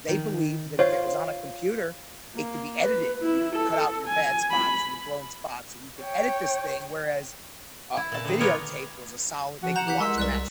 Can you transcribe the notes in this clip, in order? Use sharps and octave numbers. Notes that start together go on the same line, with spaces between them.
D#3
F4 C5 C#5 F5
A#3
B4
E4
A4
G#5
B5
C#5 G5
E4
A#2 A5
D3 D#3
A#3 B3 F4 C#5
F3 F#4
F#5 A#5 G6 E7
E3 G4 G6 B6
G#3 A#4 C6 E6 B6
C2 B4 D5 F#6